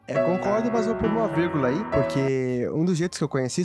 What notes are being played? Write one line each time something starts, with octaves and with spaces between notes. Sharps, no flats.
B2 C#5 E5
C#2
F#3
E3
F#2
B3
E3 C#5 E5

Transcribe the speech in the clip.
É, concordo, mas vou pôr uma vírgula aí, porque um dos jeitos que eu conheci